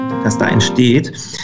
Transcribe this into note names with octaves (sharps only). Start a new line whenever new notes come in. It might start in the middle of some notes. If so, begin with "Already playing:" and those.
Already playing: C4
A#3
A#3
F3
G3